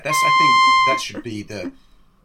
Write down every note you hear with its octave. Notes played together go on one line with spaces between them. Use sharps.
C6